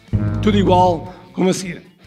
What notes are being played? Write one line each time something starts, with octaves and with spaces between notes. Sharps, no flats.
A1 G#2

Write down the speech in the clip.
tudo igual, como a seguir.